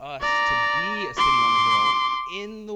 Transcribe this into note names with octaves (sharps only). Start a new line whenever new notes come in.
D5 A#5
C6 D6